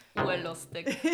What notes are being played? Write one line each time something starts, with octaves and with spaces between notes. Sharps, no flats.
C#2 C3 D#3 G#3